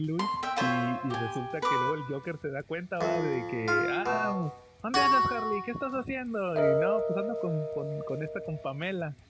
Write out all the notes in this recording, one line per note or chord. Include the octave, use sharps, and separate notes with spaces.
C6
E5 G5
F4 C5 C#5 E5
G4 G#5
B4 D6
F2
F4
B2
F#4
A#4 D#5 E5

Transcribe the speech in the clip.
Luis. Y, resulta que luego el Joker se da cuenta, va, de que, ah, ¿dónde andas, Harley? ¿Qué estás haciendo? Y no, pues ando con, con, con esta, con Pamela